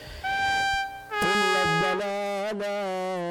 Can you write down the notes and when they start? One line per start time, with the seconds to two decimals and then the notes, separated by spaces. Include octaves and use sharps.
0.25 G5
1.12 G#4